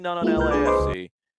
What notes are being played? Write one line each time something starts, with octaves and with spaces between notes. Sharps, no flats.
G#3 A#3 E4 F4
C2 A#4 B4 F6 G6
D4 G#4 B4 D6
G#4 B4 C5 D#5 C6 D6
C#2